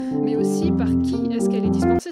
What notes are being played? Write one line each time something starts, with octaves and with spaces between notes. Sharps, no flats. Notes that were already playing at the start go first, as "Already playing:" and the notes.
Already playing: C4
D3
G3
F2
C3
A#3
G3
F2
F4